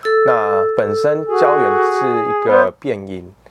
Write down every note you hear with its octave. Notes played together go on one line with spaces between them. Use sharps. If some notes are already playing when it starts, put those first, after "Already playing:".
A4 E6
F#4 G#4
B3 C5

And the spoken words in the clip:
那本身胶原是一个变因，